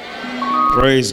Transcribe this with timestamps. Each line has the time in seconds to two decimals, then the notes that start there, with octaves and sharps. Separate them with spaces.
0.24 B3
0.42 C#6
0.50 D#4 D#6
0.59 C#6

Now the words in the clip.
Praise